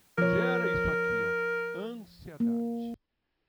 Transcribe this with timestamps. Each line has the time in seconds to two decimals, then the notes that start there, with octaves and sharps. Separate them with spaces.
0.18 F3 A#4 C#5
2.40 A#3